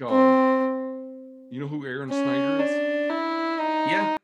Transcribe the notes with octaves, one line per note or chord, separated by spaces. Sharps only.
C4
C#4
D4
E4
D#4